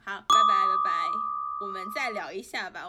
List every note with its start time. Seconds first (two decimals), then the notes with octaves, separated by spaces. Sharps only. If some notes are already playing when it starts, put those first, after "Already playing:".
0.30 D6 D#6